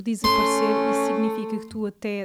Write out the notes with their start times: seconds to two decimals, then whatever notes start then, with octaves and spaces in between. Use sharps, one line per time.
0.24 A3 C#4 C6